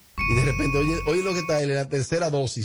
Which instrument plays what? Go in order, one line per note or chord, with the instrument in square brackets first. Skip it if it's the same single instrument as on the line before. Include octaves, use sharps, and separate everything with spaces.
[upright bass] F#1 F2 [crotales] C#6 C#7 D#7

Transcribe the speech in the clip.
Y de repente, oye, oye lo que está él en la tercera dosis.